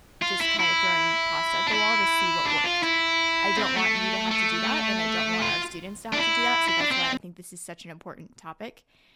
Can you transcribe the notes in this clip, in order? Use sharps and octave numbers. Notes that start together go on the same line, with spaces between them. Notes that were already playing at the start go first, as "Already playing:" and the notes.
F4
E4
E4
D4
E4
D4
F4
E4
C4
A3
A3
F4
D4
E4
E4
D4
C4